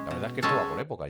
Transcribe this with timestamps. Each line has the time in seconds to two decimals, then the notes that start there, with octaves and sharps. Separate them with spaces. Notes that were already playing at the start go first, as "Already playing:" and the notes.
Already playing: G#3 C#4
0.11 B2
0.43 G#3 C#4 F#4 A4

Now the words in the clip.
la verdad es que esto va por época,